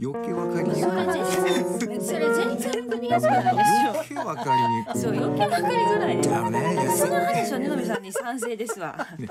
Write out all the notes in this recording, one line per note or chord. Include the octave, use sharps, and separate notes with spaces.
A#3
F3
F#3
G#3
D#4
F#3 F4
F#4
F#4
F#4
F3
F3
F#3
A#3
G#3
F#3
A#3
A#4
B3
B3
A#3
B2 F5
D#5
G#5
F#5
F#5
G#5
A#5
B2
D3
D3
F#3
G#3 G#5
F5
F3
F#3 G#5
B5
A#5
G#3
F3
B2
D3
F3 G#5
A#5
G#3 A#5
B5
F#3 A#5
F3 A#5
F#3 D5
F5
A#3
G#3
F#3
F3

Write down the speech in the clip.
余計わかりにくい、まあ、それ全然それ全然わかりやすくないでしょ。余計わかりにくい。そう余計わかりづらいです。あのねその話はねのみさんに賛成ですわ。